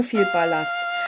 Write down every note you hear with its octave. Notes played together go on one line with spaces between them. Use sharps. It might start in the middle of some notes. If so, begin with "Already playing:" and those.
F5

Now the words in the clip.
viel Ballast.